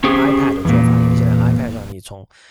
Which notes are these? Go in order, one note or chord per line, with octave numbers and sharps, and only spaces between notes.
C#4 G4 G#4 C5
E2 A#2